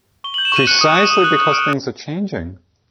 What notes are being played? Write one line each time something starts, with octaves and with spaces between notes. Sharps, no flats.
C#6 G7
F#7
G6
E7
C#6 D#7
F#6 C#7
D#6
D#6
D#6
F#6
F#6
F6 D7